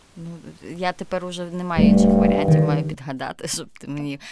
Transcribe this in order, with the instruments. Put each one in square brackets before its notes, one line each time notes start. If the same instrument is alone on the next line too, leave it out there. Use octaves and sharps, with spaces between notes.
[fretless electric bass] D1 G3 A3 [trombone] G2
[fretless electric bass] D#3